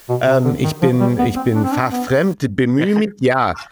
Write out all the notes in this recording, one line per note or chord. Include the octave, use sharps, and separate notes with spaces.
B2
C3
D3
D#3
F3
G3
B3
C4
D4
C4
D4
B3